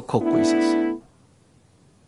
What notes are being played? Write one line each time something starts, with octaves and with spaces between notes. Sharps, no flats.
A3 B3 D4 E4